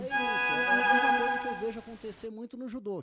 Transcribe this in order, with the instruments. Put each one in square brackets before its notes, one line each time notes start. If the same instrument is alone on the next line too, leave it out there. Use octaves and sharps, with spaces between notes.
[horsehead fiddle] B3 G#5